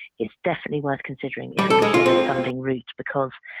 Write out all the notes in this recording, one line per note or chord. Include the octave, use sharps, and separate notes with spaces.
G3
A4
G#3
F4
C4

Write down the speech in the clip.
it's definitely worth considering if you're looking at a funding route because